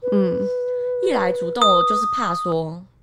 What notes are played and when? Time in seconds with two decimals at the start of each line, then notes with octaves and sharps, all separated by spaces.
0.03 B4
1.62 D#6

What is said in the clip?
嗯。一来主动，我就是怕说